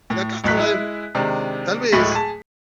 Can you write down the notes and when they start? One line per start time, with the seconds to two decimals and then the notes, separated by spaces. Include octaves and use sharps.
0.10 A2
0.44 A1 A2 F#3 F#6 B6
0.57 G#3 E4
1.15 C3 D#3 G#3 D4
1.92 D1 A2 G#3 A3 B5 B6
2.12 G#4 A5